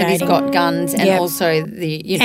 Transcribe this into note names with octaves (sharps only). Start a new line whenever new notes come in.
C#4